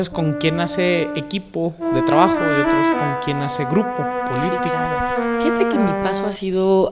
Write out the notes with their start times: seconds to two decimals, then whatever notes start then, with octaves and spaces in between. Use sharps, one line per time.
0.13 D4
0.69 D4
1.81 E4
2.37 D4
2.65 E4
2.94 B3
5.17 A#3
5.73 G3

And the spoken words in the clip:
es con quién hace equipo de trabajo y otra es con quién hace grupo político. Sí, claro. Fíjate que mi paso ha sido,